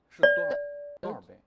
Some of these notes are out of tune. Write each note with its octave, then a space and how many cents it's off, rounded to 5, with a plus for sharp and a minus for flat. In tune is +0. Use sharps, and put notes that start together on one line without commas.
D5 -20